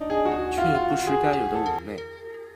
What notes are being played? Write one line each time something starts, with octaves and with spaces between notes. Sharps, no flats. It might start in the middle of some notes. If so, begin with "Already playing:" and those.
Already playing: D4 D#4
G#4
F#4
F4
F4
F#4
G#4
A4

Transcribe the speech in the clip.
却不失该有的妩媚，